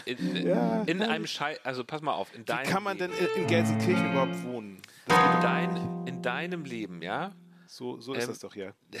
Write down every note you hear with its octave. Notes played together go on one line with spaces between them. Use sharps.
F3 F#3 C4 D4
A4
A2 C#3
F3 C#4
F3 G3 B3 D#4 C#5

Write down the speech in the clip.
In, Ja, in einem Schei also pass mal auf, in Wie deinem kann man denn Leben, in in Gelsenkirchen überhaupt wohnen? Das geht doch gar dein, nicht. in deinem Leben, ja, So, so ist ähm, das doch hier.